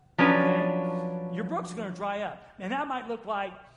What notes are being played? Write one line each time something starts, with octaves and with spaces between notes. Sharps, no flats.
F3 F#3 C#4 D4 B4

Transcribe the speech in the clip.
okay? Your brook's going to dry up. And that might look like,